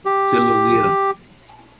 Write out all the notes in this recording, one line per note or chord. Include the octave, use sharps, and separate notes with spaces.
G4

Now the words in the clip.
se los dieran.